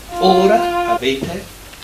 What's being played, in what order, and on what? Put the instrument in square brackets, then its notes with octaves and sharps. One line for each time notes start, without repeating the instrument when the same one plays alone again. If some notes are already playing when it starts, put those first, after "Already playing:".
[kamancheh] F4